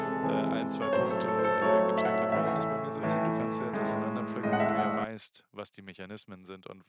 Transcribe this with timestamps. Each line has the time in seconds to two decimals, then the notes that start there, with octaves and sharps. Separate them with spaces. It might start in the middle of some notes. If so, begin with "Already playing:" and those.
Already playing: C3 E3 G#3 G#4 A4
0.23 C3 E3 G#3
0.82 C#5
0.93 A2 F#3 A3 C5
1.11 A4
1.28 A4
1.39 C5
1.44 A4
1.62 A2 F#3 A3 C#5
1.98 E5
2.05 F#5
2.14 E5
2.32 A2 E3 A3 E5
3.03 A2 E3 A3
3.73 A2 G#3
4.43 A2 G#3 D#5
4.53 F#5
4.60 E5
4.78 F#5